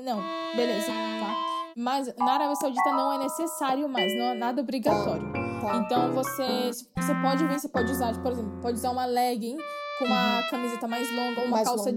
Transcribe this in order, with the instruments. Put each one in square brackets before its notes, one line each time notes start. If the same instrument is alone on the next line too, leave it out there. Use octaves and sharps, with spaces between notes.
[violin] E4 [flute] C#6
[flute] D#5
[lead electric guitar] A3 [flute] B5
[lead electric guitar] C6
[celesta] G5 G#5 B5 D6
F#5 G5 A5 A#5 C#6 B6
D#5 A#5 B5 D#6 E6
F#4 D5 B6 D7 F#7
[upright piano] E1 D3 G#3 F4 C5 D7
G1 A#2 C#4 F4 D7 E7
D#5 A5 D6 E6
C3 E3 D4 E4 G#4 C5
C#5 C#6 G6
G#3 A#3 D4
[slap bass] F3 [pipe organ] C4
[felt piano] F2 F#3 F#4 A6
[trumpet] D5
E5
F4
A#4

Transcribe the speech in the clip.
Não, beleza, tá? Mas na Arábia Saudita não é necessário mais, não é nada obrigatório. Tá, tá. Então você, você pode vir, você pode usar, por exemplo, pode usar uma legging com uma uhum. camiseta mais longa, uma mais calça longa.